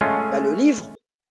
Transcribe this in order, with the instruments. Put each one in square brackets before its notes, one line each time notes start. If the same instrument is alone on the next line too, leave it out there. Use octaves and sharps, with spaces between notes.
[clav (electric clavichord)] G#3 A3 C#4 F4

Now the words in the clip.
bah, le livre,